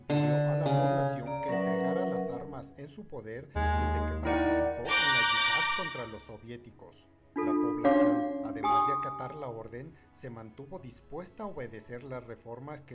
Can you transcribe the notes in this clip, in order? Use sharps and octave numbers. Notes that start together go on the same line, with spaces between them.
D3
C#3
D5 A#5
F#3 C#4 A#4 B4 E5 F#5
D#2 G#3
D#3 E4 D5 F#5
A#5 D6 F#6 G6 A#6
D4 F4 A4
C#4 D4 F#4 C#5 F5 D6
G4 G#5 D#6